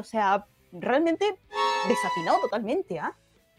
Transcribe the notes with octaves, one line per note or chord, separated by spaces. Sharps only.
G#4 C5 A5 A#5 C#6 E6
B5